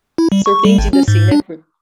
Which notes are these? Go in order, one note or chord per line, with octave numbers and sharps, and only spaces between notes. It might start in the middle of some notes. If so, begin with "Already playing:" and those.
E4
G3
C#6
G3
G#1
C#4
G#2
D4